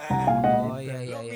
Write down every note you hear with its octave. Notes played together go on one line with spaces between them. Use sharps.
C2 F#5 A#5
A#2 F5 G#5
G#3 D#5 F#5